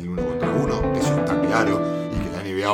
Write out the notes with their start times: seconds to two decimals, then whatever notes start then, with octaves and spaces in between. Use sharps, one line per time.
0.18 D3 B3
0.30 C3
0.42 E3 A3
0.55 D3
0.67 D3 A3
0.80 D3 C4
0.92 C3
1.00 D3 D4
1.17 E3 B3
1.30 D4
1.42 D4
1.55 E4
1.66 D5
2.16 D3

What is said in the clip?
el uno contra uno, eso está claro, y Mm. que la NBA